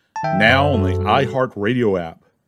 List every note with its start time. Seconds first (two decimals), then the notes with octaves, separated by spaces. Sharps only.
0.16 A5
0.23 D#3 E5 G5
0.49 F#2 C5 E5
0.74 F#2 F#4 A4
0.99 G3